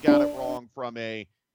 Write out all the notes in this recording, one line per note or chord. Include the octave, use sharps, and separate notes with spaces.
D4